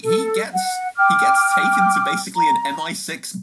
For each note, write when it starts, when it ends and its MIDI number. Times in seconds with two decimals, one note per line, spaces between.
0.02 0.40 69
0.53 0.87 78
0.96 2.18 79
0.96 2.18 86
0.96 2.18 89
2.35 2.85 82